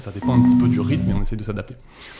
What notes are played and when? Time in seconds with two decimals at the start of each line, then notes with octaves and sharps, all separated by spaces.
0.22 E2 B2 F#3 B3
0.34 B3
0.45 B3
0.57 G#2 E3
0.91 D2 C#3 F#3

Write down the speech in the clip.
Ça dépend un petit peu du rythme et on essaie de s'adapter.